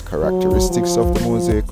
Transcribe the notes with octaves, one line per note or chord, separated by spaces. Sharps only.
F#3
F3
F3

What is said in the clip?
characteristics of the Mosaic